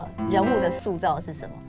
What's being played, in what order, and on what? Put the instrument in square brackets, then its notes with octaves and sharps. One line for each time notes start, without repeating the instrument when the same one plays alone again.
[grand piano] A2
G3 C4